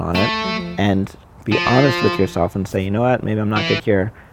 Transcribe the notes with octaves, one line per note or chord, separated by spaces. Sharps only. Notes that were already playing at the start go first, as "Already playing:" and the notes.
A3
F3
E3